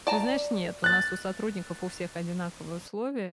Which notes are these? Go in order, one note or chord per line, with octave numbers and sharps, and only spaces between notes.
D5 A5 A#5
F#6 A6